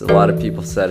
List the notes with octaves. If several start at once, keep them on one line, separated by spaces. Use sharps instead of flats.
E3 F#4 A4 D5 E5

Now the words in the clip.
A lot of people said